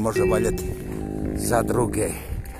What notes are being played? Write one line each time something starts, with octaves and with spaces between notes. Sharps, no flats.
F3 F#4
G#1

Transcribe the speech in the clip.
može valjati za druge.